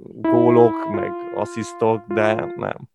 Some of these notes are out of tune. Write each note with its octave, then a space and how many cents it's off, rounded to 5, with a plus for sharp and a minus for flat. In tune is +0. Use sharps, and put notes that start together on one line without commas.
E4 -20
F4 -10
F4 -5